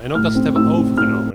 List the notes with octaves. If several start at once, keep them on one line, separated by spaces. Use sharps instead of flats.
A2 F6
C4
A2 E6
C4
A2 F6